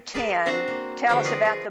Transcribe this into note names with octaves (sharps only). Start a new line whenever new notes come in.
G#4 A#4 B4 D5 A5
C4 D4 F#4 C5 A5 A#5
A#3
D3 E3 F3 G#3 F#4 G5
F4 G#4 A#4 B4 D5 D#5
G#4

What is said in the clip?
10 tell us about the